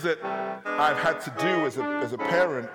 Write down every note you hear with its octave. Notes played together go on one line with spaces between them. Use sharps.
C3 E3 G3 A3
G#3 B3 D4
E3 G#4 C#5 D#5
D4
G#2 F3 C#4 A4 B5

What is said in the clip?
that I've had to do as a, as a parent